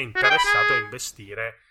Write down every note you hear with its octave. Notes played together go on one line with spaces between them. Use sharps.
F#4
G#4
G5
B5
G#4